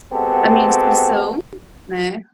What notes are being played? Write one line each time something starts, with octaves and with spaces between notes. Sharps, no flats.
G#3 B3 C4 F#4 G4 A4